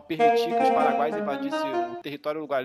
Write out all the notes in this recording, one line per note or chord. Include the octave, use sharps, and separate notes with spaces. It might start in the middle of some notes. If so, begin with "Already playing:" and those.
A#3
A#3
C4
A#3
C4
A#3
G#3
C#4
D#4
F4